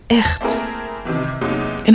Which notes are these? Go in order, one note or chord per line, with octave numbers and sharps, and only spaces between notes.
A5
A3 A#3 C4 E4 G#4 A#4
C3 D#3 E3
E2 C3 F#3 G#3 A#3 D#4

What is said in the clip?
echt? En